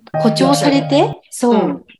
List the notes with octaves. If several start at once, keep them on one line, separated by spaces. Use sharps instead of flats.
D#3 D#5 G5
D5 F5
D#3
D3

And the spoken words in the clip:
誇張されて、そう、